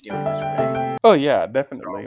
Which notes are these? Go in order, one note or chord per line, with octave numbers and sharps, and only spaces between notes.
D3 G3 G5
E5
G5
C3 A3 E5
G5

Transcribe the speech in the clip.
doing is great. Oh yeah, definitely.